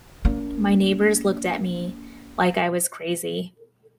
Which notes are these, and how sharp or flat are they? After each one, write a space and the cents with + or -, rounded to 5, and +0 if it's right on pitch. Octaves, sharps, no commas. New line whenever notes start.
A#3 +5 D4 -45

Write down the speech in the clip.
My neighbors looked at me like I was crazy.